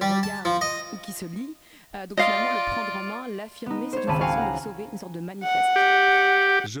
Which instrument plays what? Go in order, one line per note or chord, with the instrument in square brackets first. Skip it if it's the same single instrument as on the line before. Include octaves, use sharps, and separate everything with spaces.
[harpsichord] G3
A5
F3
D#5
[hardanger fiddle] F4 D5 [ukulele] D#5 F5
[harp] B3 D#4
C5 C#5
G#1 C#2 C#5 A5 B5 D#7
F#4 C#5 F5 G5 G#5
F#5 A#5
[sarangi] F#5
[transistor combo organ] G4